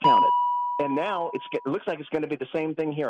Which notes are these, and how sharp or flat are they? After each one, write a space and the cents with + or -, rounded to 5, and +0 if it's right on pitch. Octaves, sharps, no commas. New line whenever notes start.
B5 -20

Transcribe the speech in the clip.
counted. And now it's, it looks like it's going to be the same thing here.